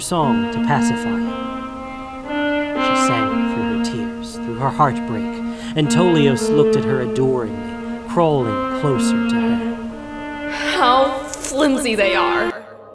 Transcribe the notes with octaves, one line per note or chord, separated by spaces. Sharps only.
A#3
A#3
C4
C4
D4
C4
A#3
A#3
A#3
A#3
A3
A#3
C4
A#3
D4
F4